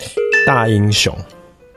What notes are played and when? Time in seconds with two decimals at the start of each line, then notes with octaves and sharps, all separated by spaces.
0.17 G#4 A#4
0.32 A6 E7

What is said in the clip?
大英雄，